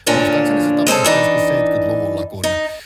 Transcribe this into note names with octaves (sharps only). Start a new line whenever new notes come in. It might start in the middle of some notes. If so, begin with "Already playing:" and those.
D2 A#2 D3 C#4 D4 F4
G#3 C4 C#4 A4
E3 D4 D#4
D#4